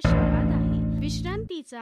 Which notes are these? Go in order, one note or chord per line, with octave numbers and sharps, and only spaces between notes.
A1 D2